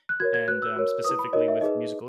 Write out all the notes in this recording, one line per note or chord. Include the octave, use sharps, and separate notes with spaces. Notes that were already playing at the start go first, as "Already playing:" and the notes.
F#6
F#4 A#4 C#5 G#6
G#6
F#4 B4 F#6
E6
F#4 A#4 C#5
E4 B4 D#6
B5
D#4 F#4 A#4 C#5 D#5
E5
D#4 G#4 B4 D#5